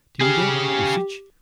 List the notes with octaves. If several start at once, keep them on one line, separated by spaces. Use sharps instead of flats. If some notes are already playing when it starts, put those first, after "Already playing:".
G4 G#4 F5